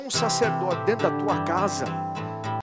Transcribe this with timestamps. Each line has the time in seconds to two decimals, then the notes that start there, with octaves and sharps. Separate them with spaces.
0.14 C3 E3 C4 G4
0.43 C3 E3 A3
0.71 A2 A3 C4 G4
0.99 D3 A3 E4 G4
1.28 G2 E3 G3 E4 G4
1.57 E3 C4 G4
1.86 E3 G3 C4
2.15 A2 E3 A3 C4 E4
2.44 A2 G3 E4